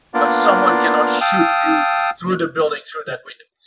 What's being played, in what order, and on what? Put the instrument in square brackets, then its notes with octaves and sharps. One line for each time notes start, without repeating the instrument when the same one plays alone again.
[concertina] A#3 B3 D4 F4 D5
F5 G5 A5 D#6 E6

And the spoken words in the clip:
but someone cannot shoot you through the building through that window.